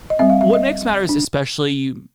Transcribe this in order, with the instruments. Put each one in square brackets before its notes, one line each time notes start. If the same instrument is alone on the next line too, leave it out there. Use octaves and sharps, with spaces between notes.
[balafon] D#5
G3 C4 E5
F5
E5
D#5
D4